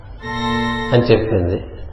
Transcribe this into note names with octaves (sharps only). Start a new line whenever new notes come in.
A#2 A4 C6 A#6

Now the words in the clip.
అని చెప్పింది.